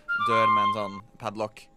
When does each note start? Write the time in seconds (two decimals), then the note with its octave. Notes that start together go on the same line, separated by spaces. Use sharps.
0.09 F6
0.19 D6
0.30 C6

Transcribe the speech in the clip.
dør med en sånn padlock.